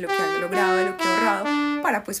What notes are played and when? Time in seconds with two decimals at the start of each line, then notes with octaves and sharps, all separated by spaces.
0.08 G4
0.53 F#4
1.00 E4
1.45 D4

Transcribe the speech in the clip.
lo que ha logrado, de lo que ha ahorrado, para pues